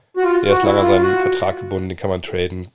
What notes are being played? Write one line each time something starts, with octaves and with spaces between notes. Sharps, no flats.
F#4
F4
F#4
E4
F4
F#4